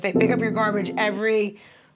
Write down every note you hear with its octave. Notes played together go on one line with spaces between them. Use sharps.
C3 F3 B3 F4 A4